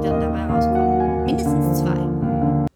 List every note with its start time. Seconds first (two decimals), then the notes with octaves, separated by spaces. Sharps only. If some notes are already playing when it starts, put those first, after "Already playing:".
Already playing: D#2 D#3 F5
0.11 D#2 D#5
0.29 D#2
0.49 D#2 F5
0.69 F#3
0.75 F#5
0.88 F#3
1.00 G#5
1.07 D#2
1.26 D#2
1.46 D3
1.64 F3
1.84 F3
2.04 F3
2.22 D#2
2.42 D3